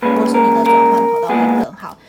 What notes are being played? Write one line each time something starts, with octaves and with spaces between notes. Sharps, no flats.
A#2 G#3 C#4 B4
A#4
A#4
A#2 G#3 B3 G#4